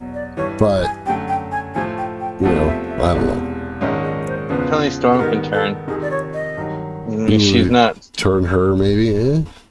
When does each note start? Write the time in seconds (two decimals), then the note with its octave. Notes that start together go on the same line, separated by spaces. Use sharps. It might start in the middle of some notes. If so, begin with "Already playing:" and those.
Already playing: E2 B2 F#3
0.14 D5
0.37 G2 E3 G3 C#5
0.83 G#5
1.06 F#2 D3 F#3 A3 G5
1.28 G5
1.52 G#5
1.74 A2 F3 A3 G#5
1.98 G5
2.20 G5
2.43 E2 C3 F3 A3 F#5
2.66 E5
2.90 E5
3.13 E1 E2 C3
3.81 A#1 G#2 D#3 G#3 C#4 E5
4.04 D#5
4.27 C5
4.49 E2 C#3 F3 B4
5.13 A4
5.19 G#2 D#3 G3 B3 A#4
5.53 A4
5.87 F2 C3 D#3 G#4
6.02 D5
6.11 C#5
6.33 D#5
6.57 G2 D#3 F#3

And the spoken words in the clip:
but you know, I don't know. Toni Storm can turn. Mm, She's not Turn her, maybe, eh?